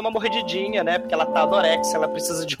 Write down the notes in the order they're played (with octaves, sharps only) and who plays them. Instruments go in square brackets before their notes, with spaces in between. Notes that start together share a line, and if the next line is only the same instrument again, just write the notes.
[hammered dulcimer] A#2 A3 C4
A2 F3 A3 C4
D4
F4
G4
A4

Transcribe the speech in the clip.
uma mordidinha, né? Porque ela tá anorexa, ela precisa de